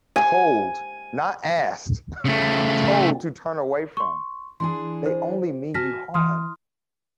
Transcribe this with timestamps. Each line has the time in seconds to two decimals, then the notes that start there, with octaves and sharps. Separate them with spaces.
0.16 G#5
2.25 C#3 A3
3.97 C6 C#6
4.60 E3 D4 G#4 C6
5.06 C5
5.74 F#4 G#5 A5 F6 A#6 B6
6.14 E3 C6 D#6 F6